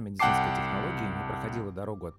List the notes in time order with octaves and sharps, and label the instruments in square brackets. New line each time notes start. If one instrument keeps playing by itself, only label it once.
[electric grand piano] C2 F#5 G5 A5 D6 C7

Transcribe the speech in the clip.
медицинская технология не проходила дорогу от